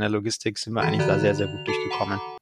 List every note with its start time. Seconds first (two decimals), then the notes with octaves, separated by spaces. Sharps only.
0.80 D#3 E3 F#4 A#5 B5 B6
0.99 D3 F#4 D5 A#5 F#6
1.39 F7
1.67 F#4 A4 A5 C#7 F7
1.91 F#5 A#5 B5 D6